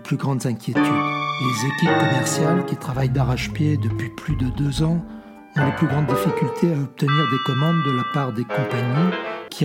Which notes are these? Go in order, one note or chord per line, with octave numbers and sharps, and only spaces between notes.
D3 D5 D#5 C#6 D6
A5 A#6
A2 D#3 F#5
C#3 G#4
C2
G#2
E4
F#1
G3
A3
A1 A5 F#6 A6
C2
G3 D4 B4 D#6
A4 A#4
D6 E6 G6 B6
G#2
E2 B2 G#3 G4
G#2 F3 C4 A4
A#3 E4 B4 C5
E3 F3 A3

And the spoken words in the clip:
plus grandes inquiétudes. Les équipes commerciales qui travaillent d'arrache-pied depuis plus de deux ans ont les plus grandes difficultés à obtenir des commandes de la part des compagnies qui